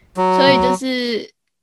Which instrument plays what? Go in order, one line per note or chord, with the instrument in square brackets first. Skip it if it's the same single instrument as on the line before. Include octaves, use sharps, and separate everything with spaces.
[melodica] F#3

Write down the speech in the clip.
所以就是。